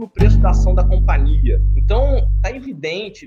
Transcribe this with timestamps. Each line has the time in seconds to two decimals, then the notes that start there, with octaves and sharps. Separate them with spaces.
0.19 G1 A3